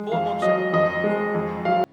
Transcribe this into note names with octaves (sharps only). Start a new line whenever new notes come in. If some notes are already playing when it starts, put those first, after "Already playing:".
Already playing: G#3
F2 F5
F#3 D#5
F2 D#5
G#3
F2
F#3 F5